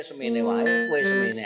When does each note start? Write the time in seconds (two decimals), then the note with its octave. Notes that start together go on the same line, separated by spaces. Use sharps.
0.23 A#3
0.66 A6
1.02 G3